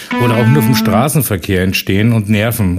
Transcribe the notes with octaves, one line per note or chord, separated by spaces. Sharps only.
B3
A3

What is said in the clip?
oder auch nur vom Straßenverkehr entstehen und nerven.